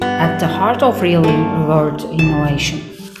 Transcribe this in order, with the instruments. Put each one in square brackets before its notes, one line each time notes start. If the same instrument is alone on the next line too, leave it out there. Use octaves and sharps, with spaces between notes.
[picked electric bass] G2 [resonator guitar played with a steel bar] B3
[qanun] A3 A#3
[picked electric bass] B1 D3 E3 [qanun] A5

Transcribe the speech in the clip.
at the heart of real world innovation.